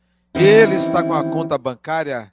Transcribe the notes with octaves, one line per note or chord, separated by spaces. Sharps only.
D#3 E3 G3 C4 C#4 E4